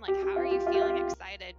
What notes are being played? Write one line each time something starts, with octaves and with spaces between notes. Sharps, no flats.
G4
G4
F4
G4
F4
G4
F4